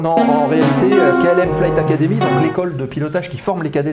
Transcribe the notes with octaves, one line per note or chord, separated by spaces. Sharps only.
A#3 C4
C#3 A3 B3
F4 F#4
G1 D#3
C#3
A#2 C4 F#4